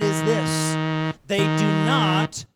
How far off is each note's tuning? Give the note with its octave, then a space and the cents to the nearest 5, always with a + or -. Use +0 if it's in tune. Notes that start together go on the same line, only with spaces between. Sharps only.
D#3 +20
D#3 +10